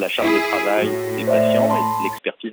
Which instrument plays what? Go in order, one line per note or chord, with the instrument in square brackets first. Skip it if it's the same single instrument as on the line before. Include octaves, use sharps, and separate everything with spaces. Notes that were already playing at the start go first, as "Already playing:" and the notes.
[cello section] E4 G#4
[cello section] A2 [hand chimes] F#4
[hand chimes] C5 D5 E5
A5 B5 C6